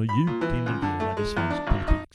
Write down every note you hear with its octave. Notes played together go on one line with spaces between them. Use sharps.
B5
A#2
E3
C#2
D3
A3
G#3
E2
D4
G#1
D#4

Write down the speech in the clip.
och djupt involverad i svensk politik